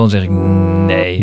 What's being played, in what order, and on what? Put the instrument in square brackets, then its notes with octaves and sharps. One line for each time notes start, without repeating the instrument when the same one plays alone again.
[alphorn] E3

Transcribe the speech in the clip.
Dan zeg ik nee.